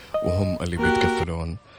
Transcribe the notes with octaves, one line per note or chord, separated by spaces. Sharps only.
D#5
A#3 F#4 G4 A#4 F#6